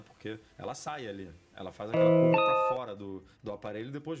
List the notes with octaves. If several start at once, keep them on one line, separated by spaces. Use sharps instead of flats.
E3 C5 D#5
A5 D#6